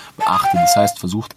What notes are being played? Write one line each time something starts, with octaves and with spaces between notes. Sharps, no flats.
A5
D#6
G5
F5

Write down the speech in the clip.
beachtet. Das heißt, versucht